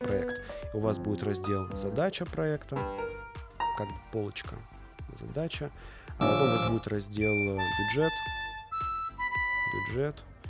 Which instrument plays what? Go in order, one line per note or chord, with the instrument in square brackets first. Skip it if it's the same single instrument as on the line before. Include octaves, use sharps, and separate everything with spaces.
[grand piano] B3
G#6
D5
F2
F#4
D#6
G2
[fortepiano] G2
A#4
A#5
[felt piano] D#1 A#1 C#5 [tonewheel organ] F3 D6 E6
[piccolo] D7
A5
A5
E6
B5
B5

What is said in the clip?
проект. У вас будет раздел «Задача проекта», как бы полочка «Задача», а потом у вас будет раздел э, «Бюджет», «Бюджет»,